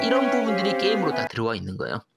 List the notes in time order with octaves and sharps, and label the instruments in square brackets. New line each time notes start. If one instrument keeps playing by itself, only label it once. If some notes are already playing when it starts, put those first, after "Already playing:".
Already playing: [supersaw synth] C#4 [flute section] B4 E5 G5
[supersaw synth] C4 [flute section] G4 C5 F5
[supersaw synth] B3
[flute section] B4 E5 G#5